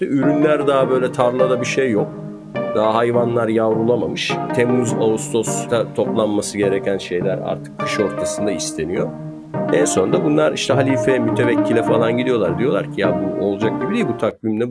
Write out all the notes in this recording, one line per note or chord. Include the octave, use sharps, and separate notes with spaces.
D3 F3 A#3 D#4
F4
G#4
D3 F3 A#3 A#4
C5
D#3 G#3 D5
D#3 G#3
C3 G3 A#3 D5
C5
C3 G3 A#3
D3 F3 A#3
D3 F3 A#3 G#4
D#4
G4
D3 G3 A#3
D3 G3 A#3
C3 G3 A#3
C3 G3 A#3
D3 G#3
D3 G#3 D5
C5
D#4
D#3 A#3
D#3 A#3
C3 D#3 G3 A#3 D#4
D4
F4
G#4
C3 D#3 G3 A#3 G#4
A#2 G#3 F4
D#4
D4
A#2 G#3 D#4
D4
D#4
F4
D3 F3 A#3 D#4
D3 F3 A#3
C3 G3 A#3 D#4
C3 G3 A#3 D4
G4
F4